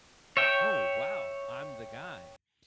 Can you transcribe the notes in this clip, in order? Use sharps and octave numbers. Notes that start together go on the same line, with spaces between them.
C#5 E5 G5